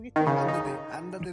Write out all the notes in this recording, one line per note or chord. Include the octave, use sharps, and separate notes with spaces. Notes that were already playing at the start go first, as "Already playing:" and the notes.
D#3
C#3
C#3
D#4